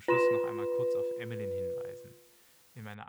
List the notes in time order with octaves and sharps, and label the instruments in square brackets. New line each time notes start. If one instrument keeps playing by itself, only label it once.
[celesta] F4 C6 E7 [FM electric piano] B4